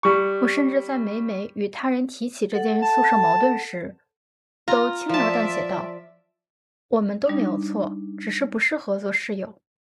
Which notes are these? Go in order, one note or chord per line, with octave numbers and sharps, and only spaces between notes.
G3 C#6
A4 F#5
A5
F4 A#5
F3 D5 E5 A5
G3 D4 D#4